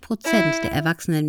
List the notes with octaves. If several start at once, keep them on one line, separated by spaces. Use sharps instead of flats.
E4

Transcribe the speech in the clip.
Prozent der erwachsenen